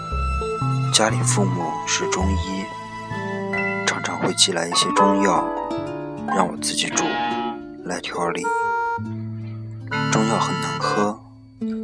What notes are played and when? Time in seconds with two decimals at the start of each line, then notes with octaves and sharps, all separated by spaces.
0.12 C2
0.41 A4
0.61 C3
1.10 B2
1.60 G#5
2.02 G4
2.21 E2
3.11 A2 E3 G3 G#3 A5
3.53 F5 B6 E7
4.72 A5 C#6 D#6
4.96 D4 G#4 B4
5.57 A#5
6.28 G5 C6
6.93 A#3 G#5
8.43 A#4
9.92 D3 A3 C4 A4 B5 F6
10.81 D3 B4 C5